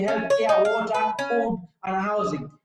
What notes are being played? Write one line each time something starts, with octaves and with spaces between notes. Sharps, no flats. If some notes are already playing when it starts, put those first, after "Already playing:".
C#4
C#5
D#4
F5
B4
C#4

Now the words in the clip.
health care, water, food, and housing.